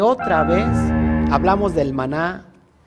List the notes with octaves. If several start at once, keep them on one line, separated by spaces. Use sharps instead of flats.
D#2 F5 G5 E6
A1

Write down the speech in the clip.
otra vez. Hablamos del maná,